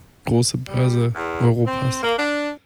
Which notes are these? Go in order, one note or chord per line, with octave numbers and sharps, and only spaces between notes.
G3
E2
C4
A#3
D4